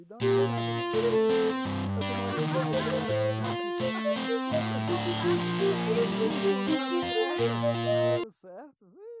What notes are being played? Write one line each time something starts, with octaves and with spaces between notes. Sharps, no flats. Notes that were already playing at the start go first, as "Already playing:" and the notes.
A#2 G4
F4
A3 A4
A#4
A4
C4
G2
D4
D#3 A#4
C5
A3 C5
A#4
C5
A2 C5
F4
A3 C5
D5
C4
A#4
A2 D#5
D4 F4
F4
F3 F4
A#3 G4
A4
G3 A#4
A4
G3
G4
C4 D#4
F4
F4
A4
A#2 A#4
D5
F4
D#5